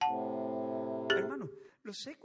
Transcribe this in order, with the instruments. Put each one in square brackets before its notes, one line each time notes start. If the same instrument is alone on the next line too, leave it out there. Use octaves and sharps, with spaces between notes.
[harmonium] A2 C3 [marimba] F#5 A5
[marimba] G4 G#4 A6